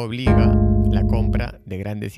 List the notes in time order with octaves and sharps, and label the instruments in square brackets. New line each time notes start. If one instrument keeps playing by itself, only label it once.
[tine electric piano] G1 C#2 G2 G#3 A3 F4